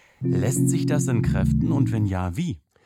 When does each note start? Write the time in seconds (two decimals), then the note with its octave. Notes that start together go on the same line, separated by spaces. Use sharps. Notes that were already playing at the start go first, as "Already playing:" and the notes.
0.21 C3 F3 C4 F4
0.56 C3 F3 A#3 C#4 F4
0.91 C3 F3 C4 F4
1.25 C#2 C3 D#3 F#3 A3
1.60 A#2 F3 C4 D#4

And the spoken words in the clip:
Lässt sich das entkräften und wenn ja, wie?